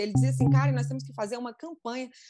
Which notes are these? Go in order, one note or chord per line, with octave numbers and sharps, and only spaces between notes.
C3
C3
C#3